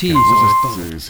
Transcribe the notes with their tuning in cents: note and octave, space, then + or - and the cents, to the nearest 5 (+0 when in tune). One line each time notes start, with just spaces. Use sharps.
C6 +5